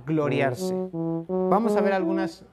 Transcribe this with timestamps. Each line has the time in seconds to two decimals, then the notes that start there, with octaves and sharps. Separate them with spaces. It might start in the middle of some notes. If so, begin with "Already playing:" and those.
0.23 B2
0.59 F#3
0.93 E3
1.29 F#3
1.64 G#3
2.00 E4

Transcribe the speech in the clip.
gloriarse. Vamos a ver algunas,